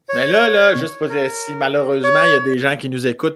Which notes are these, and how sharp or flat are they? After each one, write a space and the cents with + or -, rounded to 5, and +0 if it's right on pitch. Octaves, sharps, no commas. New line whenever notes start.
C#5 -5
A#4 -20
C#5 +30